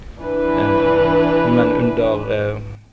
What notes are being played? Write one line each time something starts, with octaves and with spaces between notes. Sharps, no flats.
E3 D4 B4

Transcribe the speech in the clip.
Eh, men under, eh,